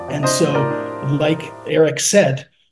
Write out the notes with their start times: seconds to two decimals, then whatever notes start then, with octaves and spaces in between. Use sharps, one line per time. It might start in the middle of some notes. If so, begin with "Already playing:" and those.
Already playing: F2 D5
0.08 C3
0.23 D4 C5 D#5
0.40 A2
0.54 A2 A#4 D5
0.71 D4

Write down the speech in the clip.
And so, like Eric said,